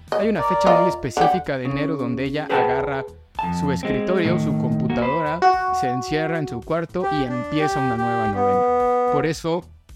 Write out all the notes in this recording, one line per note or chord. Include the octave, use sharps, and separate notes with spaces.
D#5
A#4 D5
F4 D#5
D3 G4 F#5
C#3
G#4 B4 C5 F#5 G5 A5
F2 A5
G#3 C4
A2 D#3
A#3 F#4
C5 B5
F#4
G4
D4
G4
G4
B3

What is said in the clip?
Hay una fecha muy específica de enero donde ella agarra su escritorio, su computadora, se encierra en su cuarto y empieza una nueva novela. Por eso